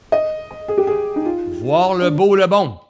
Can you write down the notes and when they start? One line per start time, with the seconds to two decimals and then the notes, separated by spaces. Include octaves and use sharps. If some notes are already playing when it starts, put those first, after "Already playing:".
0.12 D#5
0.68 G#4
0.77 G4
0.87 G#4
1.16 D#4
1.25 F4
2.01 D4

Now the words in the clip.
Voir le beau, le bon.